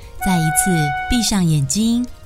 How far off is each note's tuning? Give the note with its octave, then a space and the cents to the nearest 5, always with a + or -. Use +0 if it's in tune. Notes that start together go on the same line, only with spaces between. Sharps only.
F#5 +5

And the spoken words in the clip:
再一次闭上眼睛，